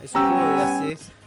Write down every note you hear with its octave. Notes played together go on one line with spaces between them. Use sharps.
G3 B3 C#4 G4 G5 G#5 A#5 E6